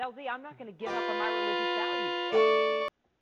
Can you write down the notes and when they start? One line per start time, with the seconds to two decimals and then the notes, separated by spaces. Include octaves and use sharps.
0.86 F4 G4 B4 D#5 G5
2.32 A3 D4 A4 D5 C#6